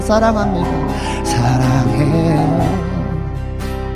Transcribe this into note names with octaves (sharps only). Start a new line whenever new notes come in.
C#5
D#5
E5
C#3 F#5
A5
C#3 B5
G#3 B5
E3 A5
E3 G#5
C#4 F#5
A2
G#3
G#3
C#4 G#5
F#5
B2 E5
F#5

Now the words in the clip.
사랑합니다. 사랑해요.